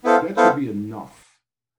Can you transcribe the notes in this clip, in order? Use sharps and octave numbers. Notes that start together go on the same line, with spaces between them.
B3 E4 A4 C5 F5
B3 E4 A4 C5 F5